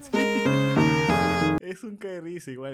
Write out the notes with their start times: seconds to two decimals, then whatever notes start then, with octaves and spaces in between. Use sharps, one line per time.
0.13 G#3 A#4
0.45 C#3 C5
0.77 D#2 A#4
1.09 F1 G#4
1.41 D#3